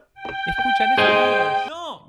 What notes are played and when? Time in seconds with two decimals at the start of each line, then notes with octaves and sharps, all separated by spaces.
0.14 G5
0.98 G#4 C5 D#5